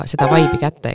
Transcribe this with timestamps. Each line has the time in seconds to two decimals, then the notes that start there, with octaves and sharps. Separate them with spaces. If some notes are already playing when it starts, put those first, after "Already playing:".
0.19 G#5
0.23 C5
0.27 F#5
0.31 F4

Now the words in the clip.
seda vaibi kätte,